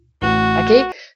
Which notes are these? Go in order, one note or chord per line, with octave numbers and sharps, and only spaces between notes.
A1 F#4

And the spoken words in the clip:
OK?